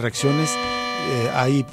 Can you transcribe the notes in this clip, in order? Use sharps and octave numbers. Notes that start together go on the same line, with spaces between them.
B3 D5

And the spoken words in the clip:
reacciones, eh, hay